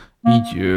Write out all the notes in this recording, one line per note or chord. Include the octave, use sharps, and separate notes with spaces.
A#3